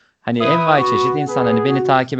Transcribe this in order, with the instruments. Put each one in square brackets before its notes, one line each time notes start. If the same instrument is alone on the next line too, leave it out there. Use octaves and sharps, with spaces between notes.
[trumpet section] E4 B4 [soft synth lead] D#6
[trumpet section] B3 B4 C#6 [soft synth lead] F#4
[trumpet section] B3 G#4 [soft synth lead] B4
[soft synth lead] F#4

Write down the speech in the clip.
Hani envai çeşit insan hani beni takip